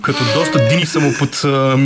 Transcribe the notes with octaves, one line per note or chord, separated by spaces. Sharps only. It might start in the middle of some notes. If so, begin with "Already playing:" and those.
D4
C#5
D#4
C#5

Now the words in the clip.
Като доста дини само под